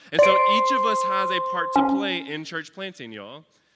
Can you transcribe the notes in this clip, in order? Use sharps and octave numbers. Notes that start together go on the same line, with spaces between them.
C5 D5 C6 D7
C#4